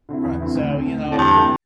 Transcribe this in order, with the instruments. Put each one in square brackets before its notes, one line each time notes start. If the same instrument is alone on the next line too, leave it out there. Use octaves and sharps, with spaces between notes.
[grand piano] D3 C4 E4
E2
D3 C4 E4
D2
D3 C4
D2
D3 C4
[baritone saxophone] A2
[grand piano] E2 [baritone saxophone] G2
[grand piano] D3 A3 C4 E4